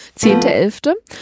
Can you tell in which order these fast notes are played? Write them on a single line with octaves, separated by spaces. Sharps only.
A3 B3 F3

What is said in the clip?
10.11.